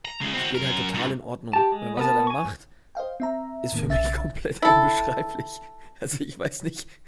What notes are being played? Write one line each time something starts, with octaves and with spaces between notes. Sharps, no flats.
A#5
C#3 G#3
C4 F#4
F#2 A#4
G2 A#2
G4 A5
G#3
B3 A#4 A5
G#5 C#6
C5 D#5 F5 G5
C4 E5 A#5
A2 D#3 A#3
B1 C#3 E5 A6
E4 A4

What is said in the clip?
es geht halt total in Ordnung. Weil was er da macht, ist für mich komplett unbeschreiblich. Also ich weiß nicht,